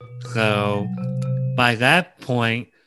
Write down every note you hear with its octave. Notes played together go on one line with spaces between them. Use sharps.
B2
B2
G3
F#3
C3
C3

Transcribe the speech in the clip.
So by that point,